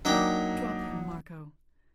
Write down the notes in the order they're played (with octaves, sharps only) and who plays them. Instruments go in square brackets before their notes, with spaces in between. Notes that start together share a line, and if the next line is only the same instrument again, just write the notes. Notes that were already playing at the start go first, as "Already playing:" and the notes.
[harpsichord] F#3 G5 D6 [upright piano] A#3 D4 D#4